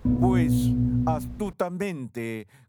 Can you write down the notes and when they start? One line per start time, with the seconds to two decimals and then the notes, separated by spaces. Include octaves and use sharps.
0.05 B1 A#2 B3